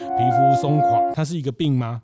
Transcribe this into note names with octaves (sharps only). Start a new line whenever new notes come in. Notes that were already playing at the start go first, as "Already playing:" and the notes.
Already playing: C#4 F4
F#5
F5
F5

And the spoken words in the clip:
皮肤松垮，它是一个病吗？